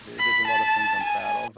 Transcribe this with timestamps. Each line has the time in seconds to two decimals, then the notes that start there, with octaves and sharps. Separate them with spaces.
0.19 B5
0.48 A5
1.03 G#5